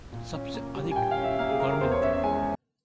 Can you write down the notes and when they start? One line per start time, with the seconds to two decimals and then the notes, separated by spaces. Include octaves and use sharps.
0.12 A#2
0.34 C#4
0.54 A#3
0.75 G3
0.91 G#5
0.96 A#2 G5
1.11 F5
1.18 C#4
1.24 E5
1.39 A#3 F5
1.49 G#4
1.60 G3 A#4
1.71 A#4
1.81 E2 C5
1.92 C#5
2.02 C#4 E5
2.13 E5
2.23 G#3 G#5